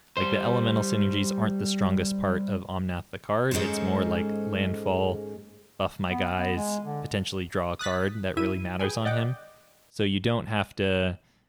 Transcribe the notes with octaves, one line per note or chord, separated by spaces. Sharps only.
G3 C5
G#2 G#3 C#4 A4 C5
B3
B3
G#3
D3
D#6 F#6 A6 B6
G2 E4 E5 D#7
G#4 B4 G5 G#5
D5 D#5 F#5 G5 D6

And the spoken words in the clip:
Like the elemental synergies aren't the strongest part of Omnath the card. It's more like landfall, buff my guys, potentially draw a card that really matters on him. So you don't have to